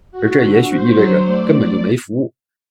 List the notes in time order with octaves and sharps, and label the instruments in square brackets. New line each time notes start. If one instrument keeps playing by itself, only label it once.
[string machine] F#4
[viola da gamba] D3
[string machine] C5
[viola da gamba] F#3
[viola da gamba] A3 [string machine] D5